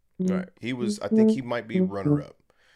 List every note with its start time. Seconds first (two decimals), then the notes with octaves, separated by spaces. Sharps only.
0.19 F#3
0.81 G#3
1.12 A3
1.74 F#3
2.05 D3